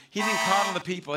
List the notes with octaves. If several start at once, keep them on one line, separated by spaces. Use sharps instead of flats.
A3 G5 A#5 B5 D#6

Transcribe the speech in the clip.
He didn't coddle the people.